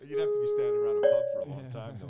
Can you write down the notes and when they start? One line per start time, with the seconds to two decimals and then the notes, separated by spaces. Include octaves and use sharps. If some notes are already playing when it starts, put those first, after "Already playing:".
0.11 G#4
1.03 C#5 D5